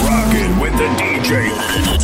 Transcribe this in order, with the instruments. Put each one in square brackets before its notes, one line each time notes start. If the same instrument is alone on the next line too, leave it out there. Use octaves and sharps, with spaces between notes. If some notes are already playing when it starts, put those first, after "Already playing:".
Already playing: [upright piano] C#3 [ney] A3
[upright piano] B2
A2
F#2
A2
[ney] B3
C#4